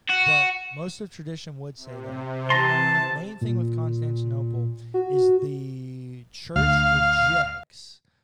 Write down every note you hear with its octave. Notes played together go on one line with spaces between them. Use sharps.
F#4
C3
E3 A5 A#5 C6
A#2
F#4
D2 F5